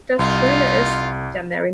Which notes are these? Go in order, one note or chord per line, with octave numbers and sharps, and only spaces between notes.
C2 D#4 F4